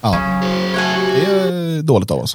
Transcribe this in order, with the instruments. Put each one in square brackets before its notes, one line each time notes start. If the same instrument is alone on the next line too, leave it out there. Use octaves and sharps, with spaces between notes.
[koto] C#3 C#4 [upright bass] F#3
[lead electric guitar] F#4 G#4 [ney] C5
[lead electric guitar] G4 A5 [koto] C#5 F#5 G#5 [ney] E5
[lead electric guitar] F#4 [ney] G4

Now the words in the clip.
ja. Det är dåligt av oss.